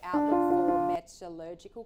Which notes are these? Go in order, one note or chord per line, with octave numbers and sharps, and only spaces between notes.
D4
F4
F4
F4